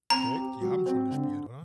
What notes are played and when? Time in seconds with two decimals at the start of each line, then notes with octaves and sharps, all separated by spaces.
0.10 C4 A#5
0.35 G4
0.61 F#3
0.86 C4
1.11 D3